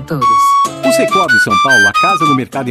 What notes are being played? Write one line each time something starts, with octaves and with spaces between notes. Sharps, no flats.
C#6
E5
D6
F#6
D6
G6
D#6
D6